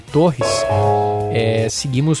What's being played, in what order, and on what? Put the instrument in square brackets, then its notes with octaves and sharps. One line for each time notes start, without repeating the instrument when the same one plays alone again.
[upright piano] C#5 [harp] E5 D#7 E7
[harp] G#2 [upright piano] G#5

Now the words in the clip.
Torres, é, seguimos